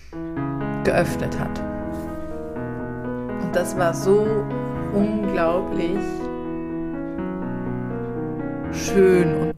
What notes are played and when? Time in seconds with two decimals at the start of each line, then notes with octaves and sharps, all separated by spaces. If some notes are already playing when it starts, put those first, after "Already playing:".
0.13 E3
0.36 C#3
0.61 G#3
0.86 E2
1.09 B3
1.34 G#3
1.58 D#4
1.82 E3
2.07 D#4
2.31 A#3
2.56 B2
2.79 B2
3.04 B3
3.29 G#3
3.53 E4
3.77 C#3
4.01 G#3
4.25 C#3
4.50 B3
4.75 E2
4.99 E4
5.23 B3
5.47 G#4
5.71 E3
5.96 F#4
6.20 B3
6.44 E3
6.70 E3
6.93 C#4
7.18 F#3
7.42 B2
7.66 B2
7.90 A#3
8.16 D#3
8.39 C#4
8.64 E2
8.88 A#3
9.13 D#3